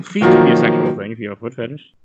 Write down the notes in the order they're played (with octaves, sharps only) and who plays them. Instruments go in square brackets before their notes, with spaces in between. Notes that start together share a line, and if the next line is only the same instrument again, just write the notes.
[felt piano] B2 D#3 F3 F#3 A#3